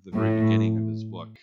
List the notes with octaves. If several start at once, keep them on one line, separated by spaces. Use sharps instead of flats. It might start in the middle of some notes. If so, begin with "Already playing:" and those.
A2